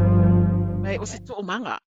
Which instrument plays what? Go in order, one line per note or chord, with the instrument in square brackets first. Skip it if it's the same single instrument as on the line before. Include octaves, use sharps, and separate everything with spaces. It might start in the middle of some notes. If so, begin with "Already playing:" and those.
Already playing: [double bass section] G1 G2 F3